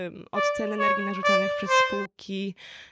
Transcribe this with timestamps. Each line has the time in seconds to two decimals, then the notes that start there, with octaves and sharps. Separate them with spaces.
0.35 D5
0.79 C#5
1.24 D5
1.69 C5